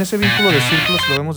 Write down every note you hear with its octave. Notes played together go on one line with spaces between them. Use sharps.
A#2
F#5
B2
D4 F4
D#5
C5 C6